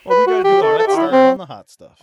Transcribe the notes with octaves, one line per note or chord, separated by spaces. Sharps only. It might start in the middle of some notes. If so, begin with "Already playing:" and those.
B4
F#4
G4
A4
A4
G4
E4
C4